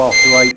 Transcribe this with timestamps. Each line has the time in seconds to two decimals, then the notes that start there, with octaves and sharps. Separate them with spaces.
0.12 C7